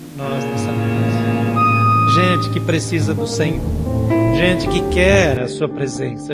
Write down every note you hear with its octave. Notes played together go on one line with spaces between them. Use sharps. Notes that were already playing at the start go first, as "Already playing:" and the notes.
A#2 C#3
D#6
G#2
A#3
E3
D1
D#2
A2
A#2
F#1
F#1
F#3
D2
G#2